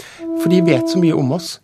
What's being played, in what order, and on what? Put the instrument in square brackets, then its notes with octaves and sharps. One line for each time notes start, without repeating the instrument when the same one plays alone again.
[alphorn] E4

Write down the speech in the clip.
For de vet så mye om oss.